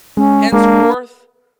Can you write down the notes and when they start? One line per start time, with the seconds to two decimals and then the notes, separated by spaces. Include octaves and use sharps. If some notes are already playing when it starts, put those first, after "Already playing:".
0.17 G#3 C#4
0.53 G#3 A#3 D4